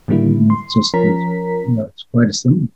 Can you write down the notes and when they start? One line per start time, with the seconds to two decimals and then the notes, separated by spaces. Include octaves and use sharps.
0.08 A2 D3 D#3 G3 A#3 E4
0.50 C6
0.94 F3 C#4 A#4 A#5 B6